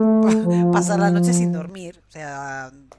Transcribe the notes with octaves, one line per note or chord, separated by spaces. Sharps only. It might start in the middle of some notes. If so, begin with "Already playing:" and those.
Already playing: A3
F3
F3